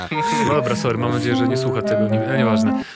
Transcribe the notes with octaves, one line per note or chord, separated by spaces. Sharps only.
A#4
G#3
E3
G2
C4
C3
G#3
A2
A3
C4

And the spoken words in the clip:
No dobra, sorry, mam nadzieję, że nie słucha tego, nikt- no nieważne.